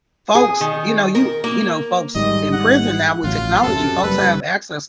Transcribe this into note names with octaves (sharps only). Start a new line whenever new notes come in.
G#4
D#3
A#4
A#3
G#1 G#2 G3 D#5
F#5
A1 F#3 F4
F#2 C3 A4
F#1 G3 B4